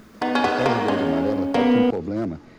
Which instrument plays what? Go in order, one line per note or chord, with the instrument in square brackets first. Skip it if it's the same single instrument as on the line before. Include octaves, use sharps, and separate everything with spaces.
[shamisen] B3 [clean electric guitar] D#4
[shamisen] C#4
B3
A#3
[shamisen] G#3 [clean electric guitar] C#4
[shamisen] A#3 [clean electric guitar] B3